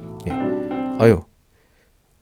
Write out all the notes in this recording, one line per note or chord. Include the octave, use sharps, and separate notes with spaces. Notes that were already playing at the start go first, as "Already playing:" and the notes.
Already playing: B1 A2 E3
C4
B1 B2 G3 D4
C4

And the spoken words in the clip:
예. 아유.